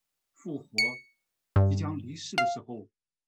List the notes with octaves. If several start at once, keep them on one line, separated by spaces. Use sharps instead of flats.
C#7
G2
F5